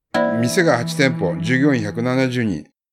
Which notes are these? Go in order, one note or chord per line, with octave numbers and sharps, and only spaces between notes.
E3 A#3 E4 C5 D5